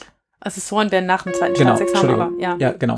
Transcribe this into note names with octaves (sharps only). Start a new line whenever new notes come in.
F4 C#5